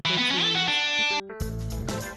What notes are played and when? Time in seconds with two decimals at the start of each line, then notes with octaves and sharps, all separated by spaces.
0.05 E3
0.18 B3
0.31 C#4
0.43 A4
0.55 F#4
0.68 D4